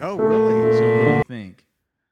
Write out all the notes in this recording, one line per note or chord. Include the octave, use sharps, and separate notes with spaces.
A#2 A3
A3
D3